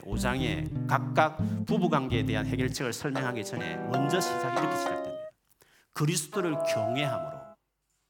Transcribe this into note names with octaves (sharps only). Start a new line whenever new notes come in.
A#1 F3 G3
E1 D#3
B2 D3
G#2 F3 G#3 A3
E3 F#3 A3 A#3
A1 A2 D3 C4
G3 A#3 D4 E5
B2 E3 G3 G6
F4 F5
B4
F#3 A3 C#4 D#4 E5 C#6
F#3 D#5
G#3
E3
F5
E5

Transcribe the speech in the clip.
5장에 각각 부부 관계에 대한 해결책을 설명하기 전에 먼저 시작이 이렇게 시작됩니다. 그리스도를 경외함으로